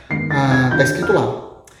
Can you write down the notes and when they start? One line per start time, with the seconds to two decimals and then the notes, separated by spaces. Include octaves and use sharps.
0.10 D#3 G#3 B3 C7
0.31 A6
0.51 G#6
0.71 D#3 F#3 B3 D4 G6
1.02 F6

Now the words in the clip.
Está ah, escrito lá,